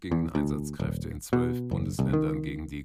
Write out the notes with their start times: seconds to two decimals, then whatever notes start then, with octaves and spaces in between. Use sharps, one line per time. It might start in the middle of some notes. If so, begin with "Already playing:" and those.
0.12 E2
0.35 D2
0.80 D#1
1.33 B2
1.71 F#1
1.99 C2
2.13 D#3